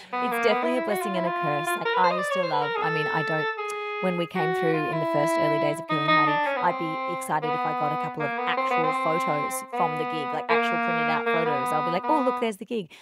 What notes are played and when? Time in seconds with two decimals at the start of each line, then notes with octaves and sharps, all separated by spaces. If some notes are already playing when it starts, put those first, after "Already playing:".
0.12 B3
0.31 A#3
0.50 B3
0.64 E4
0.76 E4
0.89 F#4
1.02 F4
1.14 E4
1.27 F4
1.67 F4
1.85 A#4
1.94 B4
2.04 C5
2.11 D#5
2.18 D5
2.31 C#5
2.43 C5
2.53 B4
2.62 A#4
2.76 G#4
2.82 A4
3.58 G#4
4.35 F#4
4.74 F4
4.92 E4
5.89 D#4
6.08 D#4
6.27 D4
6.46 C#4
6.57 B3
6.66 C4
7.43 B3
8.20 A#3
8.38 B3
8.57 C4
8.70 B3
8.84 C4
9.73 B3
10.49 A#3
11.26 A#3
11.45 B3
12.03 B3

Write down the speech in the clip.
It's definitely a blessing and a curse. Like I used to love, I mean, I don't, when we came through in the first early days of Killing Heidi, I'd be excited if I got a couple of actual photos from the gig, like actual printed out photos. I'll be like, oh, look, there's the gig.